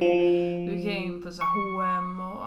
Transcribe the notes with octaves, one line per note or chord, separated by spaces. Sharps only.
F3
C#6